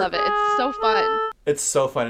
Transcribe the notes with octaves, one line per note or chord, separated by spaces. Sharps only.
G#4
A4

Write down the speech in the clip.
love it it's so fun It's so fun.